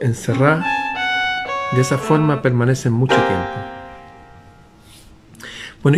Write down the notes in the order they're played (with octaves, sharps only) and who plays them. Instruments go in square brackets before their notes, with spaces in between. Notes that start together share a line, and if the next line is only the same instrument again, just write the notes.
[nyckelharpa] C4 C#4
G#5 A5
F#5
C#5
A3
[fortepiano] A#3 C4 G4 A#4 G#5